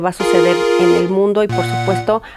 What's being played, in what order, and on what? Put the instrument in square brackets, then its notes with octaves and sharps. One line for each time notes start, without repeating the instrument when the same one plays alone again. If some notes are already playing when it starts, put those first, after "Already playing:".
[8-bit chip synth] F4 G#4 A#4
A#2 F#5